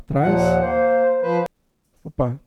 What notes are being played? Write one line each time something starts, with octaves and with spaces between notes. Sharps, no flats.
D#2 A#2 F3 F#5
F#5
A#3 C5
F3 B4 C5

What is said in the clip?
trás Opa,